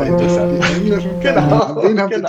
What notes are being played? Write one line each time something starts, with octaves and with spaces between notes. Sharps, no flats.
F3
D3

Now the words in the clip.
interessant. Die englischen Kaiser. Genau, An wen haben genau.